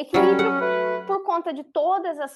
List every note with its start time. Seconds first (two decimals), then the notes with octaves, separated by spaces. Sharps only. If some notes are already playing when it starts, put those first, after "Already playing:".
0.14 F#3 G3 C#4
0.39 F#5
0.60 A3 F#4 B4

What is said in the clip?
Equilíbrio por conta de todos